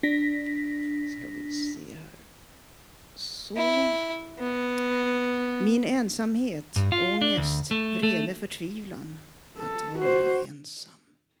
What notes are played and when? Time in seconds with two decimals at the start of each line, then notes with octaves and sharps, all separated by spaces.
0.03 D4 A#6 B6
3.56 E4
4.39 B3
6.76 G2
6.92 F4
7.22 D4
7.37 D2
7.71 A3
8.03 A3
9.58 A4
9.99 F#4 C5